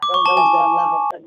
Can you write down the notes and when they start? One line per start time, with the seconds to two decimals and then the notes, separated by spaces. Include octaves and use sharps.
0.03 D6
0.14 C#6
0.26 A5
0.37 G#5